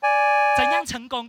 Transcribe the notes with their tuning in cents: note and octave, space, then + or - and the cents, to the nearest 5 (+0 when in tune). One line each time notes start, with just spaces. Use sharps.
D5 -5 G#5 +0